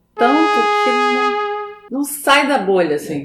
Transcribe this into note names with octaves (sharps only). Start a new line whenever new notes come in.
G#4